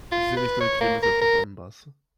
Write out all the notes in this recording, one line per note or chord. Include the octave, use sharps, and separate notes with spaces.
F4
B4
C#5
A#3
A#4
A#4